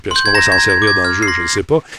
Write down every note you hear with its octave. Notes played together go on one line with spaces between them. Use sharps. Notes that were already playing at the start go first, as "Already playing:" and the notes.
C6 G6
G#6
A#5 A#6
G#6
A#5
G#6
D6
G#6
F6 G#6
C7
C6 A#6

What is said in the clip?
Puis est-ce qu'on va s'en servir dans le jeu, je ne sais pas.